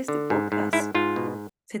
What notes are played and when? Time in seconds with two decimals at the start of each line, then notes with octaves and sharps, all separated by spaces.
0.08 D3
0.30 G#2
0.52 G#2
0.73 G#2 E4
0.94 G#2 F4
1.16 B2